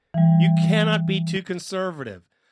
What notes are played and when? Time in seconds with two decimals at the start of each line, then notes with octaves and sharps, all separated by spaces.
0.14 E3 G3